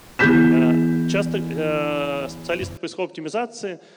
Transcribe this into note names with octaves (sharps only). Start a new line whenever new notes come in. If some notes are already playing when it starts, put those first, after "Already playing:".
E3 B3 G#4 G6 B6 E7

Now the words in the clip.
Э, часто э, специалисты поисковой оптимизации